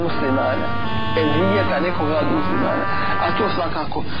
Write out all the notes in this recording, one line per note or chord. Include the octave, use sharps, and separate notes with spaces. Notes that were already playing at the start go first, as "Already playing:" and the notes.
Already playing: G#2
A#3
G2
A2
G#2 A3
G#2
G2
G#2
A#3
G2
F#2
F#3
F#2
G2 F3
G#2 F#3
F3
F#3
A2 G3
F#3
G3
G2
F#2
G2